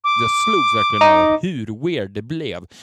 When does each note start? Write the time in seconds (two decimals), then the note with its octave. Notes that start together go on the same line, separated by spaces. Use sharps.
0.04 D6
1.01 D#4